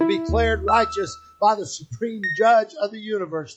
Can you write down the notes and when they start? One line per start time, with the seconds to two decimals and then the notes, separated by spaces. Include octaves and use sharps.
0.01 E4
0.29 D#2
0.68 E6
2.24 A#6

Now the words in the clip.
To be declared righteous by the supreme judge of the universe.